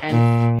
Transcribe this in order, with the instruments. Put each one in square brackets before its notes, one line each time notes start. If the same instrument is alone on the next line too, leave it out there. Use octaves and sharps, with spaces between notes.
[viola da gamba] A#2